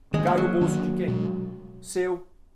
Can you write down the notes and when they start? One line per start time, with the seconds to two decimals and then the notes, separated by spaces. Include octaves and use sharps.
0.14 D#3 G#3 A#3 D4
0.27 F3
0.38 F#3
0.61 D#3 A#3 D4
1.08 B2 G#3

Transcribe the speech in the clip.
cai no bolso de quem? Seu,